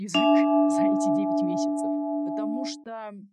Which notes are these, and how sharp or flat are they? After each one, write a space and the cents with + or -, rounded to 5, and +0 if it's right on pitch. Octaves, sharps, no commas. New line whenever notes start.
D4 +0 E5 +0 G#5 +35